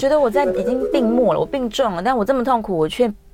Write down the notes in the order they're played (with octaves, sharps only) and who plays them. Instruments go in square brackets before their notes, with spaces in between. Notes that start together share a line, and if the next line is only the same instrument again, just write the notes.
[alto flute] F#4
C#5
B4
B4
G#4
E4